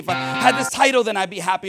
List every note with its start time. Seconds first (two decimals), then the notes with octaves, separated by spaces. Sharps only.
0.09 C3 C4 F4 A#4
0.35 C3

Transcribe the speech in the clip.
If I had this title, then I'd be happy.